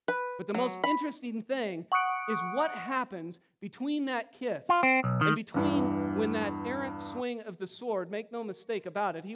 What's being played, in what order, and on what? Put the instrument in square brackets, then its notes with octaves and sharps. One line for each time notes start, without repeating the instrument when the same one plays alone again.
[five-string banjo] B4
F#3
B5
[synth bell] F#5 C#6 D#6 F#6 C#7 D7
[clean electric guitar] F4
C4
B1
D#3
[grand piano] E2 G2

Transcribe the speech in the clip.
But the most interesting thing is what happens between that kiss and between when that errant swing of the sword, make no mistake about it, he